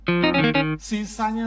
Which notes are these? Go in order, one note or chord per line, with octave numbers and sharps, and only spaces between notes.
F3
F2 D#4
C#4
D#3
A#3
D#3 C#4